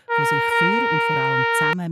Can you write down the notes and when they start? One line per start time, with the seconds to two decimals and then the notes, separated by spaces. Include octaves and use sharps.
0.09 A#4
0.51 A#4